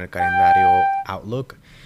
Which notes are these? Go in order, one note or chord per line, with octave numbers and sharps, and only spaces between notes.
G5